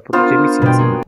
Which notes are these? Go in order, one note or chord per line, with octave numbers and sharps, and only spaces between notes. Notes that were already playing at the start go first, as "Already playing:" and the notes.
B3 D4 F4 A#4 C5
B2 G3 B4 G5
A#3 F#4 G#4